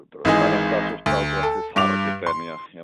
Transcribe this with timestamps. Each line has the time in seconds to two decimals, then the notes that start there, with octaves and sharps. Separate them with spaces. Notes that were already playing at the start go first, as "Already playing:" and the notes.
0.25 G#1 E3 G#3 D#4 G#4
1.06 D2
1.43 A4
1.76 G2 D6 F7
2.27 C6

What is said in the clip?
kannattaa suhtautua siis harkiten ja, ja